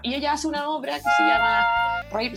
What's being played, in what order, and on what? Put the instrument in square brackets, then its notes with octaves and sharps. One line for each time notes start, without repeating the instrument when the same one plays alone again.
[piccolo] F5 [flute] G#5
[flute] A#5